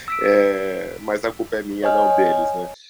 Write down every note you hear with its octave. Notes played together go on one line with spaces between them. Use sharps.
E6 B6 D7
C#5 D#5 G#5 F6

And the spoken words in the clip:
é, mas a culpa é minha, não deles, né?